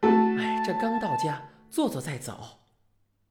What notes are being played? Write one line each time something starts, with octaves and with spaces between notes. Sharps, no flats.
A3 F#4 A4 A5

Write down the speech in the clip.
哎，这刚到家，坐坐再走。